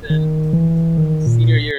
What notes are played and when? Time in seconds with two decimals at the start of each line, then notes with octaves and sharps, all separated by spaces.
0.10 D#3
0.53 E3
0.97 D#3
1.26 A#2